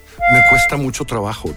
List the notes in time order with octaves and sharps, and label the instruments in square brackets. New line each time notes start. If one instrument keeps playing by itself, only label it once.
[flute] F5